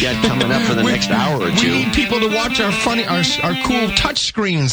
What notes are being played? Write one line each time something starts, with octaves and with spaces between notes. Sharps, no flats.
A2
G2
G2
A2
C3
A2
G3
A3
D4
C4
G3
A3
G3
C4
D4
C4
A3
G3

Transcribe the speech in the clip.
got coming up for the We- next hour or We need people to watch our funny, our our cool touch screens.